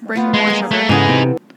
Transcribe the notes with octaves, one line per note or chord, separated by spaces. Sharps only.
B3 F4
G#3
A#3 G#4
A3
G#2 C#3 E3 G#3 B3 D#4 G#4 A4
C3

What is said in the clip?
more Bring sugar, more sugar.